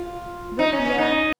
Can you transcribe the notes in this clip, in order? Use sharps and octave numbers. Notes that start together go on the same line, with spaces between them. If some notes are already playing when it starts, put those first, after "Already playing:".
Already playing: F4
D#4
C#4
C#4
D#4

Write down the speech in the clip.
wird dir